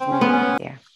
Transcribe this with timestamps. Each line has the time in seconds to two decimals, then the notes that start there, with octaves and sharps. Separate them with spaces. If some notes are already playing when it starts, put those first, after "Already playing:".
Already playing: C4
0.11 C#4
0.21 B3
0.31 C#4